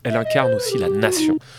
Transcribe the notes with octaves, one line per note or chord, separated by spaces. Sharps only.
E5
D#5
C5
B4
A4
G4
G4
F#4
D#4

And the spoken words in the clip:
Elle incarne aussi la nation.